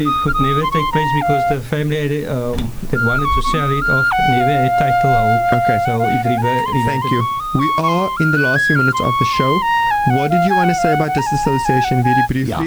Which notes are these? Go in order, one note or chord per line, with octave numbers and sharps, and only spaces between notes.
D#6
F6
D#6
C6
C#6
C6
A#5
F5
F6
D#6
C#6
C#6
D#6
F6
F#5
F5
F#5
F5
F#5
F5
G#5
A#5
C6
A#5
C6
C#6
D#6
C#6
C#6
C6
F6
F#6
G#6
F6
C6
C#6
C6
A#5
G#5
F#5
F5
G#5
F#5
F5
F#5
F#5
A#5
G#5
A#5
G#5
F#5
G#5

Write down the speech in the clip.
it could never take place because the family um, that wanted to sell it off never had title hold. Okay. So it rever- reverted. Thank you. We are in the last few minutes of the show. What did you want to say about this association very briefly,